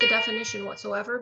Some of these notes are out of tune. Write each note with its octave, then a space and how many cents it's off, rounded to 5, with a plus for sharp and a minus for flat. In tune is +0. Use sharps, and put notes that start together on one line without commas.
A#4 +25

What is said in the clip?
the definition whatsoever.